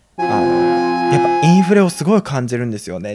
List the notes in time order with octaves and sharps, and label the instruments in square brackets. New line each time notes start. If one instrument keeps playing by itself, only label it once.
[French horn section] F3 C4 F4 [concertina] G#5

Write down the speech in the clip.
あのやっぱインフレをすごい感じるんですよね。